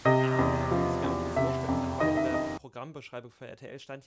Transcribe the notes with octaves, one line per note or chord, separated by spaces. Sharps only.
C3 D#5
E2
F3
E2
C3 E5
F2
D#3 D#5
E5
D#5